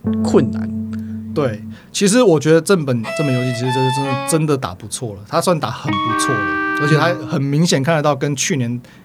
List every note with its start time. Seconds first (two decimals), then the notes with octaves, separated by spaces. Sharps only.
0.04 G2 A3
3.04 E5
3.65 A5
4.06 C#4
5.88 D#4 C#6
6.10 G4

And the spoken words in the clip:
困难。对，其实我觉得正本这本游戏其实真的真的真的打不错了，他算打很不错了，而且他很明显看得到跟去年